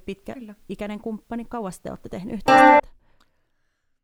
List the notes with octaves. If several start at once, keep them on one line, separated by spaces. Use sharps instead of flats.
C4 D4